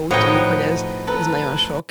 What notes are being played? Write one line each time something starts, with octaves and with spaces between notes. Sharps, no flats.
A2 F3 D#4 F#4 B4 C#5 D#5 G5
A4 B4 A#5